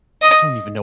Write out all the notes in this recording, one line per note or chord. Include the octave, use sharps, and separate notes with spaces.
D#5